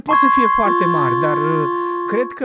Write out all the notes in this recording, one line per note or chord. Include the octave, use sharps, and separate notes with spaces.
A5 C6 C#6 G#6
F4